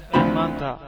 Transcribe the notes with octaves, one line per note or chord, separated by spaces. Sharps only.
D2 D3 F3 C4 B5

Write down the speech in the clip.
ee maanta